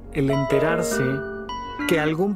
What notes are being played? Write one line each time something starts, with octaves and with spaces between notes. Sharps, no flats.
E5 B5
G#4 A#4 C#5 D#5
A#3 A#4
A3 G4 F#6
B5
D4 F6 B6